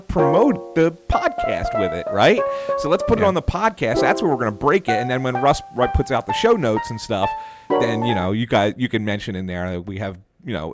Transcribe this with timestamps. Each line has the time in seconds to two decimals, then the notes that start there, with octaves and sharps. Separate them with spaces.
0.18 F4 A#4 C#5 G5
1.12 F5
1.38 F5
1.44 E5
1.65 F5
1.75 E5
2.07 D#5
2.38 C#5
2.69 C#5
3.00 D5
3.94 E4 G4 C5 E5
4.88 F#5
5.35 G5
5.83 G5
6.29 A5
6.77 A#5
7.23 A5
7.70 D4 F#4 A#4 C#5 B5
8.02 A5
8.09 G#5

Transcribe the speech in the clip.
promote the podcast with it, right? So let's put yeah. it on the podcast. That's where we're going to break it, and then when Russ puts out the show notes and stuff, then you know you guys you can mention in there that we have you know